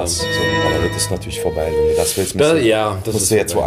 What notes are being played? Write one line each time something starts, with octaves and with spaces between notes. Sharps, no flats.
G#1 G#2 E3 E4 B4 A#6
A#4